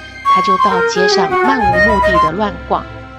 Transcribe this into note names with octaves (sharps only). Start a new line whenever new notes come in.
C#6
C6
A#4
G#4
G4
F#4
A4
G#5
D#5
B5
D#5
C6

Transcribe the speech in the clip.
他就到街上漫无目的的乱逛。